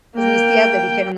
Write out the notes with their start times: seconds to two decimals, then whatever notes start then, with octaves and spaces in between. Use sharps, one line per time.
0.15 A#3 G5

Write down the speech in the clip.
pues mis tías le dijeron